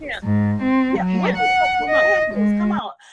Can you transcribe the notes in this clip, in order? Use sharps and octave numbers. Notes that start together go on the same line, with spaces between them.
G#2
C4
F#3
F#5
D#5
G#3